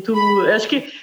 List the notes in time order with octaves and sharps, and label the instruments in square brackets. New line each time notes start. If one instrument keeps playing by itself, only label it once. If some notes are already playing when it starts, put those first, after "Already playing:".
[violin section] B5